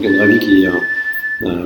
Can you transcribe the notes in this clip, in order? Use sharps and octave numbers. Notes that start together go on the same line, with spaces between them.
A6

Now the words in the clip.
Drivey qui est un, un